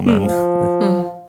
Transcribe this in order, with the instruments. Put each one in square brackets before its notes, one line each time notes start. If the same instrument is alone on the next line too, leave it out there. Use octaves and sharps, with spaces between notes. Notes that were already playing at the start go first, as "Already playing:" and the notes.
[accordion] F3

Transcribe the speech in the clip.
Men Mm. Mm.